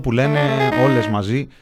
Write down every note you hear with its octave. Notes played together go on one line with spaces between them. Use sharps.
A3
D4
A3
G#4
D#4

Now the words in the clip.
που λένε όλες μαζί